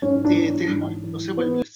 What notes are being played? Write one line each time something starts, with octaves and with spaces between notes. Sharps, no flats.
G#2 C#4
D4
E3
G#2
E3
B3